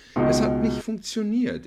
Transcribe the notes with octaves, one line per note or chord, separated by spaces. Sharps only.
C#2 B2 G#3 D#4